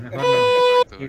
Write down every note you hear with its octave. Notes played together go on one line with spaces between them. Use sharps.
B4